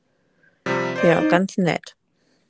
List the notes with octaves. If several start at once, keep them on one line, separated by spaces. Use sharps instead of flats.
C3 F3 G3
C5 D5 D#5
D#4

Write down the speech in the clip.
ja, ganz nett.